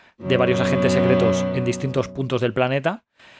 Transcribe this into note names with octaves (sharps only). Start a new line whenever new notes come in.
F#2 B2 B3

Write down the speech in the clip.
de varios agentes secretos en distintos puntos del planeta,